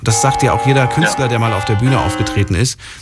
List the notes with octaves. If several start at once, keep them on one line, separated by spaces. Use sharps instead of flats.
F#2 A#2 G5 G#5
C4 D4
F#3 C4 D#4 G5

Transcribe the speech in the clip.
Das sagt ja auch jeder Künstler, ja. der mal auf der Bühne aufgetreten ist.